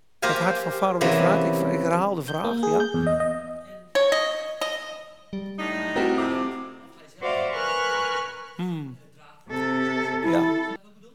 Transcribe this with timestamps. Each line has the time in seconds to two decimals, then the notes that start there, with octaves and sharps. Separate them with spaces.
0.22 A#3 G4 A#4 C5 F5 G#5
1.01 C3 E3 A#3 B3 C#4
2.28 G6
2.44 A#3
2.63 G#4
2.80 G6
2.94 E2
3.07 D#5
3.20 D#5
3.95 C#5
4.12 D#5
4.61 D#5
5.33 G3
5.59 A2 D4 D#4
5.96 A3 C4 E4 F#4 G4 A#4 F#5
6.18 F2 C3 D6
7.21 F#4 C5 D5 E5 F5
7.51 A#4 B4 G#5 C#6 F6 F#6
9.49 C3 A4
10.23 E4 A4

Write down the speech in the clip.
het hart van Farao werd verhard. Ik, ik herhaal de vraag, ja. ja. En dan weet ik niet goed of hij zelf dan verantwoordelijkheid hmm. Eh, draagt voor die beslissing. Ja. Is dat wat ik bedoel?